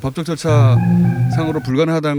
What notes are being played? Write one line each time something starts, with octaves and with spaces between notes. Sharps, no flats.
A#2 G5
F3 G#5
B2 G5
F#5